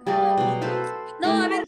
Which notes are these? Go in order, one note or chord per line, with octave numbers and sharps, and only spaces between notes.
G3 G#4 B4 D5
B2 F#3
A4 B4 C5 F5
A3 E4 G#4 A#4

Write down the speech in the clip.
nada porque No, a ver, o